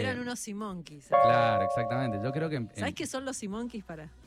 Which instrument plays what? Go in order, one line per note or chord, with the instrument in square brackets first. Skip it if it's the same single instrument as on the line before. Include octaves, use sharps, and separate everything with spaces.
[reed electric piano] C#5 D5 F5 C#6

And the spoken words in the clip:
Eran unos Simonkeys. Claro, exactamente. Yo creo que... en-. ¿Sabes qué son los Simonkeys para?